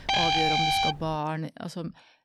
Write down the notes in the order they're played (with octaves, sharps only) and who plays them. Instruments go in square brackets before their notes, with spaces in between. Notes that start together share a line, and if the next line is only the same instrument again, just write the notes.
[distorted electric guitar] G5 G#5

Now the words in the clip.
avgjøre om du skal ha barn, altså